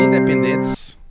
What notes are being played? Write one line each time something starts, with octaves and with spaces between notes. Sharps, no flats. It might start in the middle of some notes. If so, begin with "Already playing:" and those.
Already playing: C3 G3 C4 C7